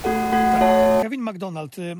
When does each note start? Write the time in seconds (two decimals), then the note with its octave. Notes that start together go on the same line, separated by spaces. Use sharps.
0.04 A3 F#4 A4 F#5
0.32 A3 F#4 A4 F#5
0.61 A3 F#4 C#5 E5 A5